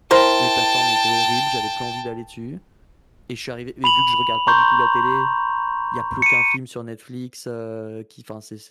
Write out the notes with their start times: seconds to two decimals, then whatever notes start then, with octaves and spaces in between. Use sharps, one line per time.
0.11 E4 A#4 C5 G5 A5
3.84 B5 F7 F#7
4.47 A#5 C6 C#6 G6
6.22 C#7 D#7